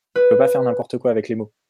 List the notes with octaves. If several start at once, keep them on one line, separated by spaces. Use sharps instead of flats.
B4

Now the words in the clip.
Je peux pas faire n'importe quoi avec les mots.